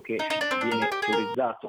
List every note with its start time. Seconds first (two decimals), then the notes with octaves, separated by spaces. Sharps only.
0.19 D#4
0.30 D#4
0.41 D4
0.51 C4
0.61 D4
0.71 A#4
0.82 G#4
0.92 G4
1.02 G#4
1.13 A#4